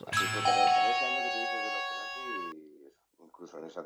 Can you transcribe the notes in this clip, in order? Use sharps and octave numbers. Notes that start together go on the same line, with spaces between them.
A2 E6 G#6
D#5 F#5 G5
C#5